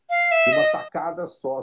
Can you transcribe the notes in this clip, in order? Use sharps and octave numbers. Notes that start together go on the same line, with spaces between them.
F5
E5
D#5